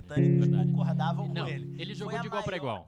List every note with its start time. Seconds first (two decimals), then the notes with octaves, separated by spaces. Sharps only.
0.17 C#3 F3